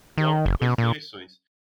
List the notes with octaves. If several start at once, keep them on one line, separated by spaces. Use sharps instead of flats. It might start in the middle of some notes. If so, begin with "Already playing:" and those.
D#3
F#1
B2
A#2